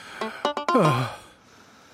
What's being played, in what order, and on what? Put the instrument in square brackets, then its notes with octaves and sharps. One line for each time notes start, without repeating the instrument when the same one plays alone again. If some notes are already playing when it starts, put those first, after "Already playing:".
[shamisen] A3
D4
D4
F4
F4